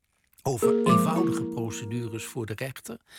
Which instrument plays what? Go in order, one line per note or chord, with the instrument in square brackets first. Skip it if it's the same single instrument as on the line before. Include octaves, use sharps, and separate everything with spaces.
[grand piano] A#3 [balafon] G#4
[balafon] F3 G#3 D6
E4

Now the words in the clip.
over eenvoudige procedures voor de rechter.